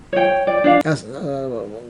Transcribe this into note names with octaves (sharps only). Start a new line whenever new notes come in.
C#5 G5
D5
D4 D5 F5